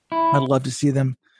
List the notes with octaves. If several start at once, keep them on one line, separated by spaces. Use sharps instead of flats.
E4